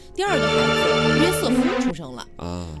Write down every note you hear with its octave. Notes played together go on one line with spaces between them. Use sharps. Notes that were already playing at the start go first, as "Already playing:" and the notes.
D#2 A4 D5 F6 A6
B3 C4